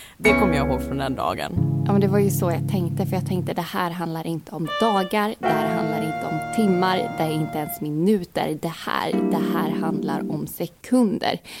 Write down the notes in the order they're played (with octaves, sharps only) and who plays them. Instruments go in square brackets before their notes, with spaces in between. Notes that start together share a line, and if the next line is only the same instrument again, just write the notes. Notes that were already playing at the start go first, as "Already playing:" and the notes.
[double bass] C#2 [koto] E3 C#4 [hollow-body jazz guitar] B3 C#5 [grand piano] C#7
[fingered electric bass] G#2 C#3 E3
[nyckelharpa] D5
[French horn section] A2 A3 [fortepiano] F#4 E5 G5 [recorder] F5
[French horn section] A#2 D#3
[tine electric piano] F#3 G3 A#3 D4 E4 G4